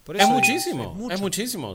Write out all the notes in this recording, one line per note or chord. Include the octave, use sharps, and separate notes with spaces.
G5
D#7